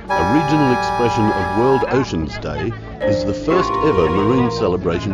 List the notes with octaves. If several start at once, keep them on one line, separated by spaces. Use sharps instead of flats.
G3 G#5
D4 C5 D5
F4 G4 A#4 B4 C#6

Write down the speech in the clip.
a regional expression of World Oceans Day, is the first ever marine celebration